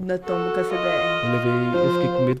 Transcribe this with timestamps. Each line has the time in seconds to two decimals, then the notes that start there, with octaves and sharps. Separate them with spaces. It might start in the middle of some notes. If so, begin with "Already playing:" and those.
0.25 F#4 A4
0.72 F4 D#5
1.74 F3 C5